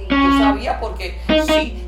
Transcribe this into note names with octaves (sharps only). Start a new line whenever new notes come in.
C#4
D#4
D#4